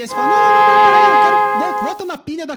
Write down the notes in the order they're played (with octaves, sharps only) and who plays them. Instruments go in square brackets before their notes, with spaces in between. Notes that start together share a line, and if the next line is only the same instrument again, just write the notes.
[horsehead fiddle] G#4 C5